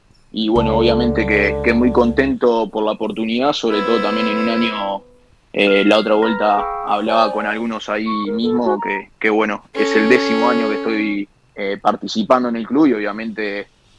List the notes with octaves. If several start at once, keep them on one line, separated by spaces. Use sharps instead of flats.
C#2 D3 A4
B3 E4 C5
F6 C7
B4 A#5 B5 F6 A#6
G#4 F5 G5 B5 C#6 E6
C5 D5 G#5
C#6
A#4
A4
F#4
A#5
C#4 A4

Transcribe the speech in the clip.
y bueno, obviamente que, que muy contento por la oportunidad, sobre todo también en un año, eh, la otra vuelta hablaba con algunos ahí mismo, que, que bueno, es el décimo año que estoy eh, participando en el club y obviamente